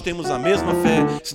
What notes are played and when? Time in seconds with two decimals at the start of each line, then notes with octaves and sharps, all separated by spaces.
0.24 F#4
0.43 E5
0.55 E2
0.68 F3
0.84 D2
0.97 D3